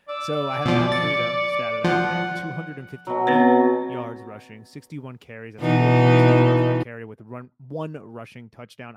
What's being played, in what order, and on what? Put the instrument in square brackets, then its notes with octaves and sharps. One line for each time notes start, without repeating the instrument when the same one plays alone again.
[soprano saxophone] D5 [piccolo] E6
[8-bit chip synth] B2 F3 [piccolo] E6
[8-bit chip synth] A6 [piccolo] C#7
[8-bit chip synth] F3 [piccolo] F#5
[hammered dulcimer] B2 F#3
[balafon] B3 C4 B4
[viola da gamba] B2 E3 D#4